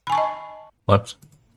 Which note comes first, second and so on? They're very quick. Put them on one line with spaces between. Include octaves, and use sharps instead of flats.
B5 G#5 C#6 A5 D#5